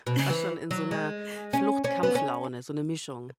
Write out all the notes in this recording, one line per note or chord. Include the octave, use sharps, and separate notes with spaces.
B2
C#3
E3
F#3
G#3
C#4
C#4
B3
C#4